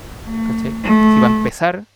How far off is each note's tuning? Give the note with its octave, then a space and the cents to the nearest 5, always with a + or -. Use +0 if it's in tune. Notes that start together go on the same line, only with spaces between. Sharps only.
A3 +40
A3 -25